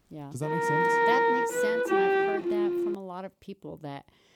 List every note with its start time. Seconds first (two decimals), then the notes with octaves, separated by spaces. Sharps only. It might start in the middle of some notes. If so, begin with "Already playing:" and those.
0.47 A#4
1.53 B4
1.89 G4
2.41 F4